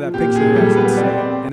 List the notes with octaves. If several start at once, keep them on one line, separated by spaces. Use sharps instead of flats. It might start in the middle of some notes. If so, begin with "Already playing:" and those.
Already playing: F3
A#2 G4
A#2 G#4
G3 A4
B3 B4
C4 D5
C4